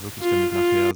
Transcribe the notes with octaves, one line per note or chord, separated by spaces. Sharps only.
F4
F4